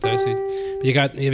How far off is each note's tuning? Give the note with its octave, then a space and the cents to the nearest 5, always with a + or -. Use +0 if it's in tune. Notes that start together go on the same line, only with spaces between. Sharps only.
G4 -10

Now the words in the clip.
taisīt. Bet, ja, kā, ja